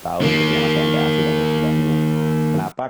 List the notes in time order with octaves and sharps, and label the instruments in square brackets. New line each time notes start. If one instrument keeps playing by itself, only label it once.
[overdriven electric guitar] D#3 A#3